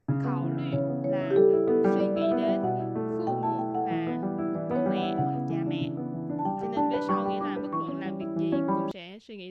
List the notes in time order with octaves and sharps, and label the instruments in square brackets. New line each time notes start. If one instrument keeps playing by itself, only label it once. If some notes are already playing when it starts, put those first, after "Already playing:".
[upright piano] C#3
B3
E3
E4
[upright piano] C#3 [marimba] C#5
[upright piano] B3
[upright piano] E3 [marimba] C#5
[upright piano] E4
[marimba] G4
[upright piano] G3 [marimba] A4
[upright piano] E4
[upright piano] B3 [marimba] A4
[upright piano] G3
[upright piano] G3 [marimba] D5
[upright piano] E4
[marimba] E5
[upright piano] B3
[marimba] E5
[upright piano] G3
[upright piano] B2 [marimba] F#5
[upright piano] E4
A3
A4
[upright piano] B2 [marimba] G5
[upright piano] E4 [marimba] A5
[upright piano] A3 [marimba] G5
[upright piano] A4 [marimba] F#5
[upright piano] E3
B3
G3
E4
[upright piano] E3 [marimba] D5
[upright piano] B3 [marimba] C#5
[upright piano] G3
[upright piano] E4 [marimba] F#5
[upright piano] C#3 [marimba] F#5
[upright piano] B3
E3
D4
C#3
B3
E3
D4
[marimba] A5
[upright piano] G3 [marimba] G5
[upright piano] G4
[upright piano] D4 [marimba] A5
[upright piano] B4
[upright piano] G3 [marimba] C#6
[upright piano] G4
[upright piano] D4 [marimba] D6
[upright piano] B4
[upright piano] E3 [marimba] C#6
[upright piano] C#4
G3
E4
E3
C#4
[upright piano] G3 [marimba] B5